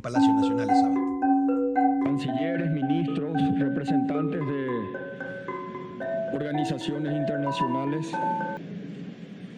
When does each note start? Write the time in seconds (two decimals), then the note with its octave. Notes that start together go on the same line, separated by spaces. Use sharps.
0.15 C#4 A5
0.42 B4
0.69 C#4 F#5
0.96 F#4
1.22 C#4
1.48 B4
1.76 C#4 F#5
2.01 F#4
2.28 C#4 E5
2.55 C#5
2.82 C#4
3.08 A4
3.35 C#4
3.61 C#5
3.88 C#4
4.15 A4
4.41 F#4
4.68 F#4
4.94 C#5
5.20 C#5
5.48 F#4
5.75 F#4
6.00 C#5 E5
6.28 C#5
6.54 E4 F#5
6.81 E4
6.95 C#5
7.07 C#5 E5
7.20 E5
7.34 C#5
7.46 B5
7.60 E4 B5
7.87 E4
8.13 C#5 A5
8.41 C#5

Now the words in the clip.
Palacio Nacional, Saba. Cancilleres, ministros, representantes de organizaciones internacionales.